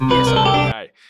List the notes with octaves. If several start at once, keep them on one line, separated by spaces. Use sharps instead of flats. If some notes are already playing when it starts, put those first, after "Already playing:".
Already playing: C3
C2 B4
C2 A#4
A4
C2 G4
D4